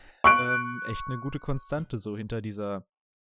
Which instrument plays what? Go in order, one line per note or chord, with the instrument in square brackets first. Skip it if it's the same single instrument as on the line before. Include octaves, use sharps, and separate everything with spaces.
[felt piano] C#6 F#6 D7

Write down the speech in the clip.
ähm, echt eine gute Konstante, so hinter dieser